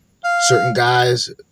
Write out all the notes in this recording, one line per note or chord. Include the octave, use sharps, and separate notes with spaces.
F5